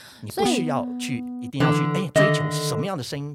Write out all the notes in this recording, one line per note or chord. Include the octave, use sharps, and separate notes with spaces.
B3
D3 E3 A5
D3 D#3 D#5